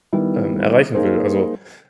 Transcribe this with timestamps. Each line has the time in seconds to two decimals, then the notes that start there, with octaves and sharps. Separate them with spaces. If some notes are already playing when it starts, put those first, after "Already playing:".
0.13 D#3 G3 B3 E4
0.94 A#3 D#4 G#4 C5